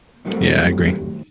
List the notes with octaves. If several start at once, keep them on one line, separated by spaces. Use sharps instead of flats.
A2 D#3 F#3 G3 A3 C4